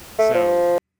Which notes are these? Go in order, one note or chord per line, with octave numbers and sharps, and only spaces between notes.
A3
F3